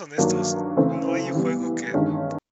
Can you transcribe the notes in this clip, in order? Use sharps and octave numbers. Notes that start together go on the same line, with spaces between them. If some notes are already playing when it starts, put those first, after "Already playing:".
G2 D#3 F#3 A#3 D4
C#3 E3 A3 C4
E3 G3 B3
G2 D#3 G#3 C#4